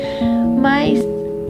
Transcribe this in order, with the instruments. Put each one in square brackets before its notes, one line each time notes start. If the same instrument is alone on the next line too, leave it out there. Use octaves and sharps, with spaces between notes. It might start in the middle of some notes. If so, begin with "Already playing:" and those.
[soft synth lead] A#3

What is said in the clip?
Mas